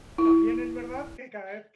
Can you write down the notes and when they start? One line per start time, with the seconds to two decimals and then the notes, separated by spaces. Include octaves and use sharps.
0.18 E4